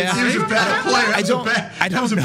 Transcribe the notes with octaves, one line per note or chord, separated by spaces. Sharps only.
G3
A4
A4
A4
G4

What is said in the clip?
Yeah. He was a bad player. That I don't, a bad, I don't that was a know.